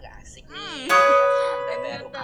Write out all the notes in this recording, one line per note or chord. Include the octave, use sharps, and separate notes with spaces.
B4 C#5 D#6